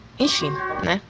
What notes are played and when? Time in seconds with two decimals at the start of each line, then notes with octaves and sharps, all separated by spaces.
0.23 G4 C#6
0.39 F#4 C5
0.55 F#4 C#5
0.69 D#3 G3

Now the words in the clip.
enfim, né?